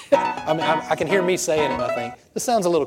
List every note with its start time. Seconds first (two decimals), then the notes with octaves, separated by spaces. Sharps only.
0.13 F#3 B3 D#4 G#5
0.25 A5
0.37 G#5
0.49 F#5
0.61 F#3 B3 D#4 F#5
1.09 E3 B3 D#4
1.57 E3 B3 D#4 G#5
1.71 C#5
1.79 D#5
1.89 E5
1.97 F#5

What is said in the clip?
I mean, I can hear me saying it, and I think this sounds a little